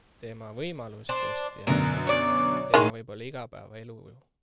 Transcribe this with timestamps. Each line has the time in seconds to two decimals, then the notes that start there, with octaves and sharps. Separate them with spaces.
1.09 D4 C5
1.67 F#2 B2 D3 A#4
2.07 C#5 D5
2.74 A2 D#3 G#3 C6 D#7